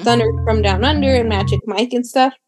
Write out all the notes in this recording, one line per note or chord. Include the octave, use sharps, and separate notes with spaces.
B2 C6
E2
E2
E2
G3
F2
G3
F2
F2
C3